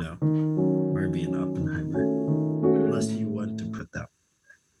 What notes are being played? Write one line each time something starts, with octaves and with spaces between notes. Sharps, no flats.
D#3
F#3 C#4
D#3
F#3 C#4
D#3
A3 C#4 F#4
D#3
A3 C#4 F#4
A2